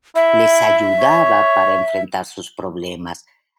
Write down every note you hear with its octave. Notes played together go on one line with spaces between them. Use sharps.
E4 E5
C#5